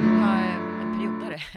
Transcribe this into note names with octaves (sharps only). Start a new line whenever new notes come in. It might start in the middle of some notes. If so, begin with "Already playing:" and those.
Already playing: G1 F2 D3 F#3 A3